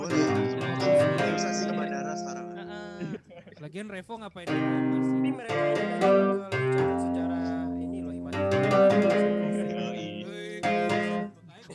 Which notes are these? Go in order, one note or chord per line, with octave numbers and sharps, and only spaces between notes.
C3 D#3
G#2
B2
C3
B2 D3
C3 D#3
F3 G#3
C3 D#3
D3 F3
F3 G#3
G3 B3
C3
F2
G2
C3
G#3
G3 B3
F3 G#3
G3
F3 G#3
F3 G#3
F3 G#3